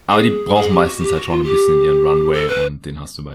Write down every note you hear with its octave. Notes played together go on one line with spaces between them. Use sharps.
G#4
G#4
G4
F#4
G4
F#4
F4
G4
A4
B4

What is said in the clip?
Aber die brauchen meistens halt schon ein bisschen ihren Runway und den hast du bei